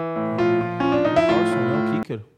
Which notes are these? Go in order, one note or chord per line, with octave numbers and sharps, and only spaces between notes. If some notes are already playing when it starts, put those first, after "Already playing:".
Already playing: E3
A2
F3 F4
F3
F3 C#4
D4
F3 D#4
E4
A2 F4
A2
A2